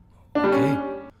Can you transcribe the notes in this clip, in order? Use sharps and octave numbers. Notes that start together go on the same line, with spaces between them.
D4
G3
C#4